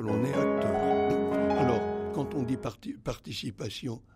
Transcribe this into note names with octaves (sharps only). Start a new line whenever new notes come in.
F#2 B4
C#3 G#3 C#5
F#2 E5
F#5
C#3 G#3
F#5
F#2
C#3 G#3
G#5
F#2 F#5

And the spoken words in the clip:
l'on est acteur. Alors, quand on dit participation